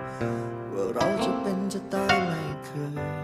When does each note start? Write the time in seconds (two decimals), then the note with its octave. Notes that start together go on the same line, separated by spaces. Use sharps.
0.21 A#2
1.01 E4
1.17 A3 A#3 C4
2.09 F#4 F5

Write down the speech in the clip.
ว่าเราจะเป็นจะตายไม่เคย